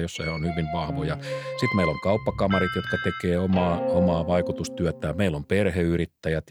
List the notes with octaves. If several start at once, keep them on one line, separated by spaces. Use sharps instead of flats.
C#7
F5
C#3
C5
C6
C2
C2 G#2
B1 B2 E6 G6 C7
G6 G#6
C3 A#3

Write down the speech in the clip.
jossa he on hyvin vahvoja. Sitten meillä on kauppakamarit, jotka tekee omaa, omaa vaikutustyötä. Meillä on perheyrittäjät